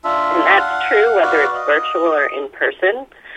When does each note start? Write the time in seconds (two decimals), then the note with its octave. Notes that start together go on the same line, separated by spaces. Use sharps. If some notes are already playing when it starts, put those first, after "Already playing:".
0.04 D4 F4 E5
0.56 F5 F#5
1.22 F#4 B4 D5 F5
1.54 D#5